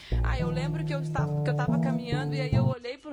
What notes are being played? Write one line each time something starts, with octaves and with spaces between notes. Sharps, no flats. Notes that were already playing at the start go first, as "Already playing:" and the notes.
A#1
D#3 F3
D3
E3 A#3
D3
A2 C3 F#3 A#3